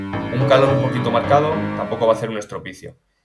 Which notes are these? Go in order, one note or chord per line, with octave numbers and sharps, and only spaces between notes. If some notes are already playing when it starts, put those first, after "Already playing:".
Already playing: G2
A1
D3 C#5
C5
A1 C#5
G2
G#1
G#2